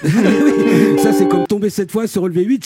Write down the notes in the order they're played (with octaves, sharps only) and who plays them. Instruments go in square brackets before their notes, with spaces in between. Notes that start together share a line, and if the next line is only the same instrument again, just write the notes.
[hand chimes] D4 G4 A#4
D4 G4 A#4
D4 G4 C5 G5
C5 G5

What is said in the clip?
Oui, ça, c'est comme tomber 7 fois, se relever 8.